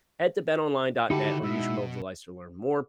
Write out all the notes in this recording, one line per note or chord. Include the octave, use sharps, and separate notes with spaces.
D3 D#3 D#4 E4 F#4 G4 A5
B2 G#3 E5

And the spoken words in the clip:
Head to betonline.net or use your mobile device to learn more.